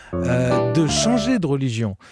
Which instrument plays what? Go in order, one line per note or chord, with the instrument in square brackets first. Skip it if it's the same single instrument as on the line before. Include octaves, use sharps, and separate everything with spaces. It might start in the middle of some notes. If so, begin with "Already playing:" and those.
[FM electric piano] F2 [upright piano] C#5
[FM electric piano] E3 G3 D4 [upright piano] D5
[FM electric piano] D2 [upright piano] F5
[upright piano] E5
D5
E5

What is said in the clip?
Euh, de changer de religion.